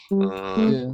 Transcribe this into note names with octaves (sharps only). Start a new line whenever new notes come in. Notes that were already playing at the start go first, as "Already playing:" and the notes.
G3
A3